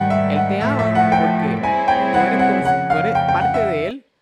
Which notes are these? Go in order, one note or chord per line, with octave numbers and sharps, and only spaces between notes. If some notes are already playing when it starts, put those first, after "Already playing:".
Already playing: G#2 D#3 G3 F#5 G5
E5
F#5
A2 F3 A3 E5
E5
F#5
G5
G3 C4 E4 G#4 C#5 G#5
G5
F#5
F#5
F2 C#3 F3 F#5
F5
G5
G5
F#5
E5